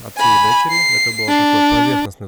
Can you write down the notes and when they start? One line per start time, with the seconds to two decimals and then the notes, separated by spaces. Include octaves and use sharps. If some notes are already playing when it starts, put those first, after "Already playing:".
0.17 G#5 B5
0.70 C7
1.28 D4